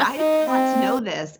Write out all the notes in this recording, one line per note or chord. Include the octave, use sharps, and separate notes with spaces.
D#4
C4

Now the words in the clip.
I didn't want to know this.